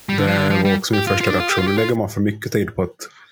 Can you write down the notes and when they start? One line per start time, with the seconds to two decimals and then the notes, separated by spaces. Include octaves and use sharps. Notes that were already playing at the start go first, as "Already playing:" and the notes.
0.09 G3
0.18 D3
0.27 F3
0.37 D3
0.50 F3
0.65 G3
0.93 G4
1.07 F4
1.21 F4
1.30 D4
1.40 F4
1.49 G4
1.58 F4
1.68 G4
1.78 F4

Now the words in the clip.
Det var också min första reaktion. Lägger man för mycket tid på att